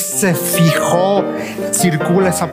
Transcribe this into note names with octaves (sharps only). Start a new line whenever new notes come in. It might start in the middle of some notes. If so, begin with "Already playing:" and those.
Already playing: D5
C3
F3 A#3 F4 C5
G3 D5
D#5
A#3 D#4
D5
D3
G3 A#3 D#4 A4
A2
G3 D4
D3 F5
F3 A#3 F4 C5 D#5
F2 D#5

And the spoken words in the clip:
se fijó, circula esa